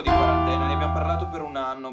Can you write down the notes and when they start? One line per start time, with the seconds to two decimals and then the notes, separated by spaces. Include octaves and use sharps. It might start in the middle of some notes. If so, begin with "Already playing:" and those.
0.07 E2 E4 G4 F5 F#5 A5 C6